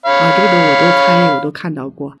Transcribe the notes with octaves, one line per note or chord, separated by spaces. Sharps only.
C#5 F5 B5